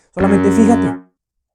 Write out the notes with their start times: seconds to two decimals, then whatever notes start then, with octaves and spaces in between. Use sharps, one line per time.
0.21 F#2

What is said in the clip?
Solamente fíjate.